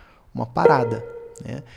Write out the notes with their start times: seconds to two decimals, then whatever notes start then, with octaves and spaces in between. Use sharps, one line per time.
0.65 A#4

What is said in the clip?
uma parada. Né?